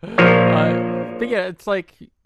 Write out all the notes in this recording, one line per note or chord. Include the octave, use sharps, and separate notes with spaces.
A#1 F3 A#3 C#5